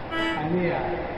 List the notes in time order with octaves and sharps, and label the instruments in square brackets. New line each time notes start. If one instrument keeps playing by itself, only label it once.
[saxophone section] E4
G#3
A3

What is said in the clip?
อันนี้